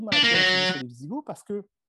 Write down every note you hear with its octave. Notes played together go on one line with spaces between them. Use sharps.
D4
A#3
F#3